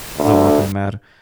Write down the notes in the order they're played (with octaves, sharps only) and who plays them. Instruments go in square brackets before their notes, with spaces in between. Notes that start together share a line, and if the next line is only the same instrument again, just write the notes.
[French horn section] D2 D3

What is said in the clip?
zavart, hogy már